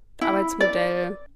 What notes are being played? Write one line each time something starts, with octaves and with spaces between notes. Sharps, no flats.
E4
D5